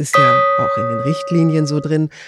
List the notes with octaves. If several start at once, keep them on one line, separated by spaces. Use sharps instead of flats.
C#5 D#6 B6